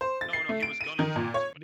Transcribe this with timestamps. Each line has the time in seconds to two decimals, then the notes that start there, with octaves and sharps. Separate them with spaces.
0.01 C5
0.21 A6
0.33 C7
0.49 A3
0.63 D7
0.81 D#7
0.99 D#3
1.16 A#2
1.34 C#5